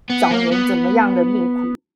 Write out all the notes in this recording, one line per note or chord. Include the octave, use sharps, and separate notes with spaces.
B3
A#3
B3